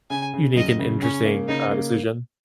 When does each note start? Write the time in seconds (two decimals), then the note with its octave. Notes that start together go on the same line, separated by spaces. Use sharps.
0.10 C#3 G#5
0.34 C#3
0.56 F#2 D#5
0.79 C#3
1.02 C#3 C#4
1.25 A#3
1.48 C#3 D#4
1.71 A#3